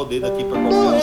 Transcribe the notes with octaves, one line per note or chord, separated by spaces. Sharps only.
G3
A#3 D4 F4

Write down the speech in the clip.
o dedo aqui para qualquer. Não, é